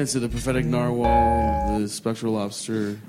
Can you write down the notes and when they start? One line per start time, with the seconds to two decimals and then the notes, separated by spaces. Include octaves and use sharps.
0.29 G1
0.57 D#3
1.04 B1 C#5 G#5
1.19 D2
1.61 A1